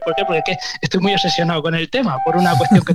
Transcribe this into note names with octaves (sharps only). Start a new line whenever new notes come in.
E5
G5
F#5
G5
G5
F#5
G5
F#5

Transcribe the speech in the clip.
por qué, porque es que estoy muy obsesionado con el tema por una cuestión que